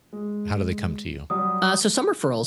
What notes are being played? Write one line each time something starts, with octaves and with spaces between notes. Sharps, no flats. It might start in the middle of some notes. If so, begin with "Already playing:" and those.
G#3
F#3 G3 D#6